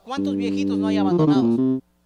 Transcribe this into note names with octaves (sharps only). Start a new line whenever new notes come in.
G2
F3
D#3
D3
C3
A#2
C3